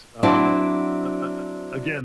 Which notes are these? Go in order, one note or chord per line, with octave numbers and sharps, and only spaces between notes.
F#3 C4 D4 E4 D5 A5